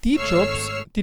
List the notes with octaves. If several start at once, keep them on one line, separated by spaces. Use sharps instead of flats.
G#1 A3 C#5 E6 F6 C7